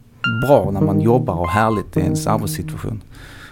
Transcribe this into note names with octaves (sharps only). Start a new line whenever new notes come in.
F6
D2
D#3
C6
D#3